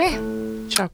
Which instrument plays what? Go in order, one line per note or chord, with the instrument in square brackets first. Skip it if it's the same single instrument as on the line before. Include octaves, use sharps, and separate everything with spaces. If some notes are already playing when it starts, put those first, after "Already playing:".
[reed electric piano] D#2 A3 F#6 [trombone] A2